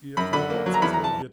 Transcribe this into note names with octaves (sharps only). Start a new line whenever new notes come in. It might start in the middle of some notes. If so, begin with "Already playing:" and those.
F#2 B5
D3 B5
A#3
F#3
A#5
E2 B5
A#5
A5